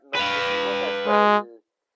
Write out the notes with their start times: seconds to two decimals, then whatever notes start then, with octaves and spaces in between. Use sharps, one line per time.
0.15 B4 F5
1.07 G#3